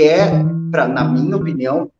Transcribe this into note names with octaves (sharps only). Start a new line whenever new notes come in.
E3
D#3
E3
D#3
E3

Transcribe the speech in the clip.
é para, na minha opinião,